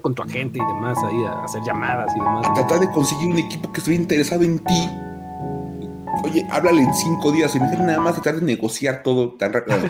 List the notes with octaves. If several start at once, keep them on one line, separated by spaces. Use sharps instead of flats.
A2 E3
A5 C#6
A2 E3 G#5 B5
G#2 E3 G#5
F#5
G#5
C#6
G#5 B5
G#2 E3 A5 C#6
A2 F#3
A2 F#3
E2 C#3 F#3 F#5 A5
E2 C#3 F#3
A5
G#2 F#3 G#5
B5
A5
G#2 F#3 G#5
A2 E3 F#5
F#5
B5 D6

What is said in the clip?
Con tu agente y demás, ahí a hacer llamadas y demás. A tratar de conseguir un equipo que estuviera interesado en ti. Oye, háblale en cinco días. Imagínate nada más tratar de negociar todo tan rápido.